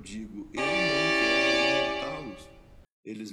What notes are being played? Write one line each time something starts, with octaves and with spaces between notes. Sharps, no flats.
C#4 E4 G4 C#5 D5